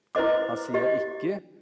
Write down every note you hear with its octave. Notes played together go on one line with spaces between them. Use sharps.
E4 B4 C5 D#5 D6
G4 D#5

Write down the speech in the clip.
Han sier ikke